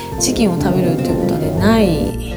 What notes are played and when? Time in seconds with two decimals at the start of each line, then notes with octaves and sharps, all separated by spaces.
0.18 A#2
0.26 G#2 B2
0.45 C3
0.57 D3
0.64 F#2 C#3
0.83 B2
1.02 F2 A#2
1.42 F#2
1.80 G2